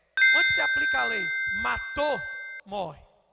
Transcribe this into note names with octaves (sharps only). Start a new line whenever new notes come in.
G6 C7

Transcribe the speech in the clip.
onde se aplica a lei? Matou, morre.